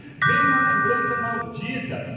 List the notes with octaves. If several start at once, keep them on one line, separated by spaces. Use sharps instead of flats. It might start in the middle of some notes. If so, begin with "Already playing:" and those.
D6 F#6 G6 A#6 B6